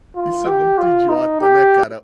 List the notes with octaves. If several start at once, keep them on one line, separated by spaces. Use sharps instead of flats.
F4
G4
F4
D#4
G4